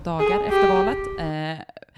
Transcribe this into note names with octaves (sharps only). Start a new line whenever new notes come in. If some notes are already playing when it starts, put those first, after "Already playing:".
G#4
G4